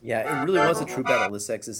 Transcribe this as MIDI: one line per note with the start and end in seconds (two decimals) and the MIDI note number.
0.24 0.43 67
0.24 0.43 69
0.24 0.43 77
0.24 0.43 78
0.55 0.69 38
0.55 0.69 43
0.55 0.69 69
0.55 0.69 74
0.55 0.69 77
0.55 0.69 91
0.72 0.83 40
0.72 0.83 44
0.72 0.83 57
0.86 0.98 47
0.86 0.98 54
1.06 1.25 77
1.06 1.25 78
1.06 1.25 83
1.06 1.25 86
1.06 1.25 87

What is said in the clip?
Yeah, it really was a true battle of the sexes.